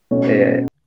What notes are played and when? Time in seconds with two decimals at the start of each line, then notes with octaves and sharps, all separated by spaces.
0.11 B2 A3 C#4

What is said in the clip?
eh,